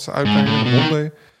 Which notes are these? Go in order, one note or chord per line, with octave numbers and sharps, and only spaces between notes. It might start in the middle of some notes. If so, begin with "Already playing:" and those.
G#2
A2
B2
D#3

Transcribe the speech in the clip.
ze uitbrengen, de Wonde.